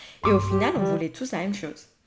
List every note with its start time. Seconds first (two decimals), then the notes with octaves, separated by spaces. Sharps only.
0.24 B1 G2 A#3 C6 D6
0.49 G4
0.76 D3 F3 G3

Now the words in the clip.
Et au final, on voulait tous la même chose.